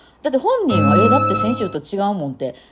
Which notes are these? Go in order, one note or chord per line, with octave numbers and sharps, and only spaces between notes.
G#2 C#3 E6